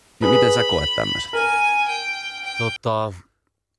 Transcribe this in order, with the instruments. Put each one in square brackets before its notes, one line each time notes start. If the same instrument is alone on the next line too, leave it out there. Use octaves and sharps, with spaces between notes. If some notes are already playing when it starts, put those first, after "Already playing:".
[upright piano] G#4 B4 [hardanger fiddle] B5
[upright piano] A#4 [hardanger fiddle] G#5
[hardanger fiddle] G5
G5